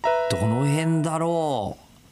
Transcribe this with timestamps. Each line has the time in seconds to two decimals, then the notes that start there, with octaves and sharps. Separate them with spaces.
0.04 B4 E5 A#5